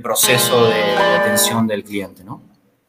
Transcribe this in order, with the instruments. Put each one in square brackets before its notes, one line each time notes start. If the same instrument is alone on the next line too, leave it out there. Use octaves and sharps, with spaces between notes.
[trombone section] A#2 G#3 [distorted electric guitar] F3
[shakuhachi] D5 [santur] G5 B5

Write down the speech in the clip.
proceso de, atención del cliente, ¿no?